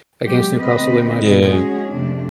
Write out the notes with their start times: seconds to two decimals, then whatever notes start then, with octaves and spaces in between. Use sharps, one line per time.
0.25 F#3 G#3 G4
0.61 D2 C4 B4 D#5
1.44 G#3 C#4 F#4 G#4
1.90 F2 C3 A3 D4